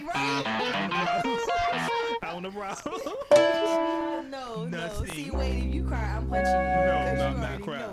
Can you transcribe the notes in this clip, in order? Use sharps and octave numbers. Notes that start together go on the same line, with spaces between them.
C#3
A2
B3
G2
F3
F5
A#4
F5
E2
A#4
D4 E4 D5
C2
C#5 F#5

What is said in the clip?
I'm- right? I want a problem. I want a problem. We can't be having no, no. Nothing. See, wait, if you cry, I'm punching you. No, because no, you I'm not crying.